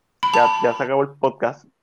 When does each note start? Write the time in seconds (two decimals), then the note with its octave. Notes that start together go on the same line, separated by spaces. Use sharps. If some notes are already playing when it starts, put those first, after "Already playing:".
0.23 B5
0.34 A5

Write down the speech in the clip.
ya, ya se acabó el podcast,